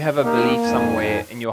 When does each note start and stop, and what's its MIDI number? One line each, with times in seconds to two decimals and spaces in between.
0.24 0.98 58
0.24 0.53 63
0.24 0.53 67
0.24 0.53 70
0.64 1.19 41
0.64 1.19 44
0.64 1.19 80